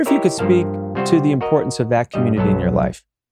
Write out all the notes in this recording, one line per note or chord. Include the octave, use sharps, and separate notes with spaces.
D#4 E4 G4 A#4 C#5 E5
G2 F3 A#3 F5 A5
C3 G3 C4 F4 F#4 C5
F#4 A#4 D#5
G2 G3 D#5
B1 F#3 B3 A4 A5